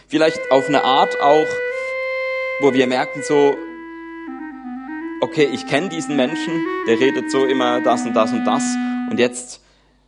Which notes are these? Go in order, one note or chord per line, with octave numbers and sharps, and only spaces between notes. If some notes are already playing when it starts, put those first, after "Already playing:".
B4
C5
B4
C5
B4
C5
B4
E4
C4
D#4
C4
B3
C4
D#4
E4
C4
B3
D#4
E4
F#4
E4
D#4
D#4
B3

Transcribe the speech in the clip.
Vielleicht auf eine Art auch, wo wir merken so, okay, ich kenne diesen Menschen, der redet so immer das und das und das und jetzt